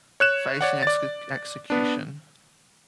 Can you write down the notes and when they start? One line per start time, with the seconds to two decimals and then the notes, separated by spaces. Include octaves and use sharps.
0.20 C#5 F#6 E7
0.61 C#5 D5 F#5
0.83 D5 A6
1.70 B3 D4